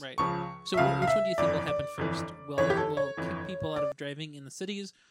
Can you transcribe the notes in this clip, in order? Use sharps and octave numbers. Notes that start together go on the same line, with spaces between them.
C#2 C#3 F3 C#6
E5
C#2 C#3 F3 F5
F5
E5
G1 F2 E3 D5
D5
G1 F2 E3
G1 F2 E3 C#5
G4
A4
C#5
G1 F2 E3
D5